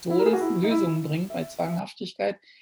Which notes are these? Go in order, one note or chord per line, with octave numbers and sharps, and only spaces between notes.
E4
A#4
G#4
F#4
E4
D#4
E4
E5
E5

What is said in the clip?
Todes Lösungen bringt bei Zwanghaftigkeit,